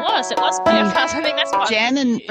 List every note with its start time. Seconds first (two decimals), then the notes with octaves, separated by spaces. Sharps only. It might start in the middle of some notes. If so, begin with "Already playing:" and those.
Already playing: E4
0.09 F#3
0.37 F#3
0.66 E4
0.95 E4
1.24 C#4
1.53 G3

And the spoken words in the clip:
well, it was. It was I mean, cast. I think that's why. I'm Jen and confused.